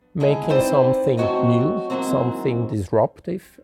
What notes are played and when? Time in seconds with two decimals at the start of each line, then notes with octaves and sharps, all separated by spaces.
0.20 D3 G#3 E4 G#4
0.49 C4 D#4 E4 B4 C5 D5
1.17 F#3 A3 C4 F#4 C#5 D#5
1.90 G#2 E3 F#3 A#3 C4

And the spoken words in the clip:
making something new, something disruptive.